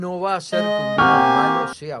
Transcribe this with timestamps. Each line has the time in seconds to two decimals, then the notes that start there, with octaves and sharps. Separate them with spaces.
0.52 G#3 D#5
0.98 A#3 C4 G4 F#5 G#5 C#6 F6